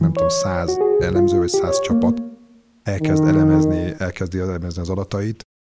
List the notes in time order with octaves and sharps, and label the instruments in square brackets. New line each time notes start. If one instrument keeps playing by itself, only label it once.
[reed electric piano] E3
C#5
F#4
G#4
C2
F4
G4
C#5
A#3
[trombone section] D#3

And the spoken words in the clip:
nem tudom, száz elemző vagy száz csapat elkezd elemezni, elkezdi elemezni az adatait,